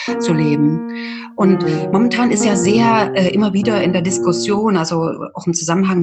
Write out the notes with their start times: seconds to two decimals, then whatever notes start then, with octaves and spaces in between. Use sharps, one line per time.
0.08 A#3
1.40 F3
1.52 F3
1.64 D#3
1.74 F#3
2.30 G#3
2.40 A#3
2.52 F3
2.64 A#2
2.74 C3
3.63 A#2
4.08 A#2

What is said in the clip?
zu leben. Und momentan ist ja sehr äh, immer wieder in der Diskussion, also auch im Zusammenhang